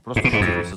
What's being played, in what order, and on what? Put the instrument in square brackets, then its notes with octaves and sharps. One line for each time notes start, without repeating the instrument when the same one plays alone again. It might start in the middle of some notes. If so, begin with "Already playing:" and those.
[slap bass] G#2
B2
G#2
F2